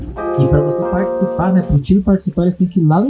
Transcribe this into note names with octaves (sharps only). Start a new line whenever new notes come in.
F3 G#3 G4 D#5
A#3 C5